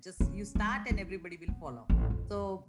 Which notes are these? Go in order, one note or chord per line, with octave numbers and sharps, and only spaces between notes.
C#4
G#3
E4
B3
A1
F2